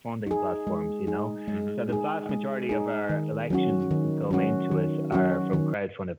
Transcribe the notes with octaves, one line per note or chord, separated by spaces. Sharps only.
D#4 G#4
G#3
D#4 G#4
G#3
D#4 G#4
G#3
D#4 G#4
D#3
F#3 C#4 F#4
D#3
F#3 C#4 F#4
D#3
F#3 C#4 F#4
D#3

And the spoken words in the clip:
funding platforms. You know, mm-hmm. so the vast majority of our elections that come into us are from crowdfunded